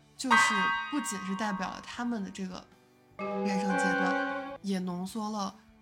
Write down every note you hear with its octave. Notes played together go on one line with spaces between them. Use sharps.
A#5 C6 C#6 D#6 G6 B6
G3 G4 B4 G#5
C#4 C5 G5 F#6